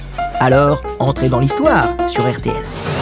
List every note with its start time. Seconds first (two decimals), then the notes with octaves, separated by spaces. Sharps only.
0.18 F5
0.34 F5
0.52 F5
0.67 C5
0.84 G#4
1.01 F4
1.17 E4
1.33 F4
1.50 G#4
1.65 E4
1.82 F4
1.99 F4
2.15 G#4
2.48 A4